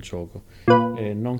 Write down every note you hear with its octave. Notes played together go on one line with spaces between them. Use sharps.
A#2 B4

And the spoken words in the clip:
gioco. Eh, non